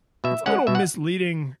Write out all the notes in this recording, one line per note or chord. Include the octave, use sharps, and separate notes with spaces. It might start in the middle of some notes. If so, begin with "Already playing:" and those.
B2 E5
G#3 C#4 F#5
B2 E5
F#5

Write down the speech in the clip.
it's a little misleading.